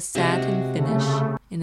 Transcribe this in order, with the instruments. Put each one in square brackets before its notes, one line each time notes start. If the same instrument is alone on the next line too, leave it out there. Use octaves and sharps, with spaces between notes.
[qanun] C3 G#3 F#4
[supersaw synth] C#3 A3